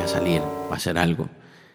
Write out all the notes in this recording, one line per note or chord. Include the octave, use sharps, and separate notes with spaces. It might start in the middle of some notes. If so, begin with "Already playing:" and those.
Already playing: F#2 G3
D3